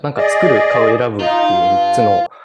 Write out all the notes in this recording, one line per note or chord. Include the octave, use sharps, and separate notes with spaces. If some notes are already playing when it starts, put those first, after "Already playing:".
G#4 D5 D#5
D#4 F4
G2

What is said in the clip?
なんか作る、買う、選ぶっていう3つの、